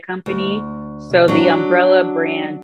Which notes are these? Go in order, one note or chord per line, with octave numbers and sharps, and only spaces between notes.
D2
F#3 D4